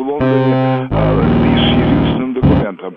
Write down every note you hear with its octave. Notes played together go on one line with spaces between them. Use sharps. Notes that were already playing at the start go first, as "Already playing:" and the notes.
C3
G#1
A#1 D#2
C#2 F#2 D3 C4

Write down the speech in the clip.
Лондоне а, и с единственным документом,